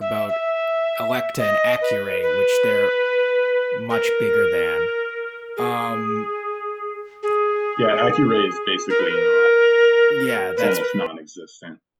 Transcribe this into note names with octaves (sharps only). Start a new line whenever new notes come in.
E5
E5
D#5
B4
B4
A#4
G#4
G#4
A#4
B4
A#4
B4
A#4
B4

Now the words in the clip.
about Elekta and Accuray, which they're much bigger than. Um, yeah, Accuray is basically not. Yeah, that's almost non-existent.